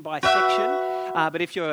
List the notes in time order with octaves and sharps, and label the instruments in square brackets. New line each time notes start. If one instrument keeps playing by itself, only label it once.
[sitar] F#4 B4 E5